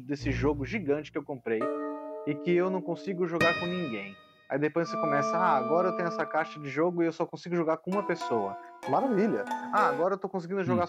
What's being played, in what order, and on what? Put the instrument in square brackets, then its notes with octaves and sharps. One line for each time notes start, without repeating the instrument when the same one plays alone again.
[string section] A#1
[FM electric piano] D4 A4 D#5
[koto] D#5
[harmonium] A3 [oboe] D6
[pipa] B3 E4
F4 B4 F5
C3 F3 G#5
[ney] B3
[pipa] G#3 A5
[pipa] G#3 C#4 C5 [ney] B4